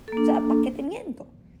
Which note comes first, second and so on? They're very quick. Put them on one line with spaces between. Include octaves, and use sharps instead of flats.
A4 A#3 D4